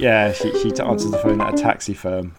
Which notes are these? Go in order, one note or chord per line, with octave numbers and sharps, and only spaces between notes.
C5
B4
G4
C4
G#3
E3
D5
E4
C6
D4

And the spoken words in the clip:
Yeah, she she answers the phone at a taxi firm.